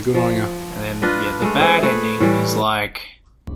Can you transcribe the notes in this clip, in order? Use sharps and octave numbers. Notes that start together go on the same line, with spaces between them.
F3
D4 F4 B4 D#5
G#3 A3
C4 G#4
A3 G#4 B4
A2 E3 G3